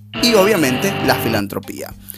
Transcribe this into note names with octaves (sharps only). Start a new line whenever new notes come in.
A#2 D#3 A3 C4 E4
G2 D3 C#4 G4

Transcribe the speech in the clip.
y obviamente la filantropía.